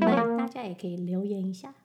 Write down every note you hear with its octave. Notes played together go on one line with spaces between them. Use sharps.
E4
A3
C#4
A#3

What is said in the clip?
那大家也可以留言一下。